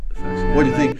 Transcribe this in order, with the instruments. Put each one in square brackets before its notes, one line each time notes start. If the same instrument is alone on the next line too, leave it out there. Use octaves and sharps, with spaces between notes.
[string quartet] F#2 D3 A4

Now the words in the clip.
Halifax game, What do you mate. think?